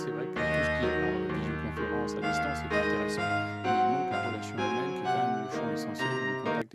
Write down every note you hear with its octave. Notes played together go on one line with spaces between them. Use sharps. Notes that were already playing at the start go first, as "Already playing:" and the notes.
Already playing: D#3 F#3
D#2 D#5
D#3 F#3
D#2
D#3 G#3
D#2 F5
D#3 G#3 D#5
G#2 F5
F#3 C4 F#5
G#2 F5
F#3 C4 G#5
C3 F#5
D#3 A#3 D#4
C3 A#5
D#3 A#3 D#4